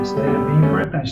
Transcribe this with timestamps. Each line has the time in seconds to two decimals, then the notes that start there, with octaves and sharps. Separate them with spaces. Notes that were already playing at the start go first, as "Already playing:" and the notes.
Already playing: G3 B3
0.17 A3
0.27 G3 B3
0.63 A3 C#4